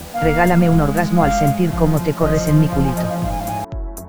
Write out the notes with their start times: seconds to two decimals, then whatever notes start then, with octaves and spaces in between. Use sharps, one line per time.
0.14 A#3 F5
0.66 G#3
1.17 F5
1.68 F3
2.20 F3 D#5
2.71 F5
2.84 G#5
2.97 D#5
3.10 F5
3.22 G#2 F5
3.31 G#5
3.41 F5
3.49 G#5